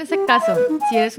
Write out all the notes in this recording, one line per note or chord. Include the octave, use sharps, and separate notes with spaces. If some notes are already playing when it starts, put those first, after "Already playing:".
G4
C6
E5
B4
D#4
G#5
F5